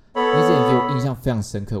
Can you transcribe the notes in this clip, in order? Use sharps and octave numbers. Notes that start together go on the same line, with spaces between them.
B3 A4 C#5 B5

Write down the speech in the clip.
那支 MV 我印象非常深刻。